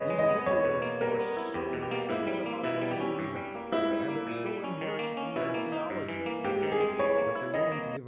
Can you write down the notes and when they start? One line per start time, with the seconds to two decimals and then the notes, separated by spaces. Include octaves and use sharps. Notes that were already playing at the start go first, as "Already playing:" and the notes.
Already playing: C#3 B4 C#5 D#5
0.10 G#3
0.19 D#5
0.28 B3
0.46 E2 C#5
0.65 B2
0.82 A#3
1.01 G3 A#4
1.19 B3
1.37 E4
1.54 E2 G4
1.73 B2
1.82 G4
1.91 A#3
2.09 G#2 E4
2.27 G3
2.46 A#3
2.63 B2 E4
2.82 G3
2.91 G4
3.00 C#4
3.19 G2
3.36 G3
3.55 A#3
3.72 G#2 E4
3.91 G3
4.08 A#3
4.27 A#2
4.46 G3
4.64 C#4
4.81 D#3
4.99 A#3
5.17 C#4
5.36 B2 E4
5.54 A#3
5.72 D#4
5.90 G2
6.09 E3
6.26 A#3
6.45 G#2 G4
6.63 D#3
6.72 G#4
6.81 G#3
6.99 E3 C#5
7.17 A#3
7.35 E4
7.54 D#3 D#5
7.72 A#3